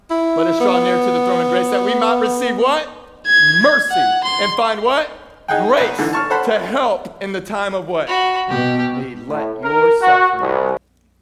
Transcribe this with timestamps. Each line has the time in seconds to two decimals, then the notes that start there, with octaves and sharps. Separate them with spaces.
0.10 E4
0.60 B3
3.27 G#6
3.91 F#5
4.24 C6
5.48 D#4 G#4 F#5 G5
5.77 B1 B4
5.98 G#2 D3 E3
6.13 A5 C#6 F6
6.30 A4 C5 F#5 B5
8.07 F#4 B5
8.49 B2 G4
9.28 A2
9.63 A#4
10.02 F#4
10.41 C2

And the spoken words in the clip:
Let us draw near to the throne of grace that we might receive what? Mercy. And find what? Grace to help in the time of what? Need. Let your suffering